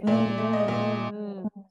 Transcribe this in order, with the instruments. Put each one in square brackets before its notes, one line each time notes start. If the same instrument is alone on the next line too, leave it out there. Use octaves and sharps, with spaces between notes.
[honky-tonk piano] A#2 D5
A3
D#5
A#2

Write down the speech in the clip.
うんうんうんうん。